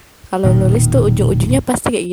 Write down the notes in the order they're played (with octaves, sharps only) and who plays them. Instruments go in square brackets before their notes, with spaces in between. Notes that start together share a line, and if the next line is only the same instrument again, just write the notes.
[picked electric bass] E1 A#2 D#3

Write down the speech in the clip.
kalau nulis tuh ujung-ujungnya pasti kayak